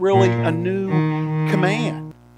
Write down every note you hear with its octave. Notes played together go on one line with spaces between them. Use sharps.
A#2
D#3
D#3